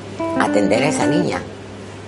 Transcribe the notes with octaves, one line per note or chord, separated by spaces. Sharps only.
E4
C4
D4
C4
D4